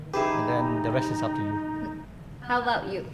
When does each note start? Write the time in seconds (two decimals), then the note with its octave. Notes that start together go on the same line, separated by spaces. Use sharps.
0.13 D#4 E4 G4 G#4 B4